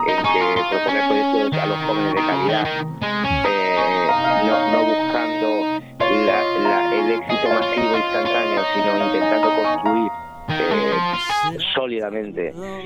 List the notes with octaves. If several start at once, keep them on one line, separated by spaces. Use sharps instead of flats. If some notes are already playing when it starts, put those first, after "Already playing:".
Already playing: A#5 D#6
D#4
A#5
D#4 G#5 C#6
F4
F4
D#4
C#4
D#3
C#6
D#3 A#5 D#6
C#3
D#3
D#3
G#3
C#4
D#4 A#5 D#6
G#5 C#6
F5 A#5
F5
D#5 G#5
C#5 F5
D#5
F4 C#5
C#5
D#5
F5 A#5
G#5 C#6
G#4 D#5 G#5
F4
C#5 F5
F4
D#4 C#5
F4 D#5
C#5 F5
F4 C#5
D#5
D#5
D#4 C#5
D#5
D#5
C#5 F5
D#5 G#5
A#5 D#6
G#5 C#6
F5 A#5
D#3
G#3
F3
F4
G#4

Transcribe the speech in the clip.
en que proponer proyectos a los jóvenes de calidad, mm. eh, no, no buscando el éxito masivo instantáneo, sino intentando construir eh, sólidamente